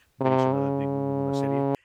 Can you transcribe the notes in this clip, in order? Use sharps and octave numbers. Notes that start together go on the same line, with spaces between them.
C3
C#3